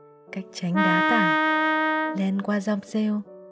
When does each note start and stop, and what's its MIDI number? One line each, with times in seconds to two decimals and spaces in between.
0.76 2.17 63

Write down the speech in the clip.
cách tránh đá tảng, len qua rong rêu